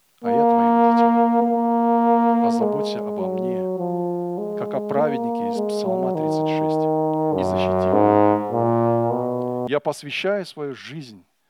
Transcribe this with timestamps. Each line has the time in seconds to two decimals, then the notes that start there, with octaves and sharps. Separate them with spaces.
0.24 A#3
1.43 A#3
2.61 G#3
3.19 F#3
3.79 F3
4.38 G#3
4.97 A#3
5.56 G#3
5.85 F#3
6.15 D#3
7.34 F#2
7.93 G#2
8.51 A#2
9.11 B2